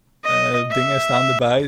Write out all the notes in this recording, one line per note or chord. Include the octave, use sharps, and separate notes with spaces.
D#5
E5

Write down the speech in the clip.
dingen staan erbij.